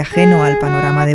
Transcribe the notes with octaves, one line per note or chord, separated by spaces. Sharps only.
G#4
F#4